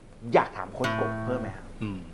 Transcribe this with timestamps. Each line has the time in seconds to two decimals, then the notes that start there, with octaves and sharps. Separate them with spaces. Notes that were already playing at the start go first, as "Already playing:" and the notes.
0.84 A2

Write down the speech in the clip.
อยากถามโคชกบเพิ่มไหมครับอืม